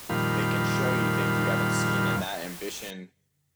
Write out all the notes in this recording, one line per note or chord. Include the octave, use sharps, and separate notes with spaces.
F2 A#2 D#3 G3 F5 B5